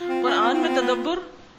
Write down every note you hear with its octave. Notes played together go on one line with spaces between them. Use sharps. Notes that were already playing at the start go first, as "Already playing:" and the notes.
Already playing: F4
C4
C#4
C4
C4
B3
C4
B3